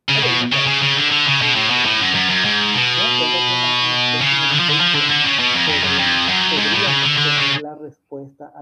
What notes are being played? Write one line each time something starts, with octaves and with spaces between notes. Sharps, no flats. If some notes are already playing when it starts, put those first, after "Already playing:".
C#3
B2
C#3
C#3
C#3
D3
D3
C#3
B2
A2
B2
A2
F#2
F#2
F#2
G#2
B2
C#3
D3
F3
D3
F3
D3
D3
C#3
B2
F2
F2
F#2
F2
F#2
G#2
A2
C#3
D3
D3
C#3